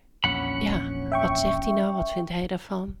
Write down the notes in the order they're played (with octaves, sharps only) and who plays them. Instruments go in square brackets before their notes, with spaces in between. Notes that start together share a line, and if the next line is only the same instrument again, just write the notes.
[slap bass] A#1 E2 [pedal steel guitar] C#4 F#5 B5
[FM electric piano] E5 G5 C#6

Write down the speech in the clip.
ja, wat zegt hij nou? Wat vindt hij daarvan?